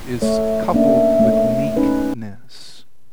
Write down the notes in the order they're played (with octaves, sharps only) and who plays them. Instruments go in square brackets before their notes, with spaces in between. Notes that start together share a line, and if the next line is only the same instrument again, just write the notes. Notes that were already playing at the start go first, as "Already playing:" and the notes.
[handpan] A3 A4 C#5 [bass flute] E5
[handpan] A#3 C#4 D4 [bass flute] E5
[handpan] A3 C#5
C#4 D#4 B4